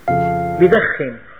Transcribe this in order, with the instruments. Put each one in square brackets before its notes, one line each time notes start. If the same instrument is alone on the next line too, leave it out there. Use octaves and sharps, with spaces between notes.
[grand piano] F2 C#3 F3 [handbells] F5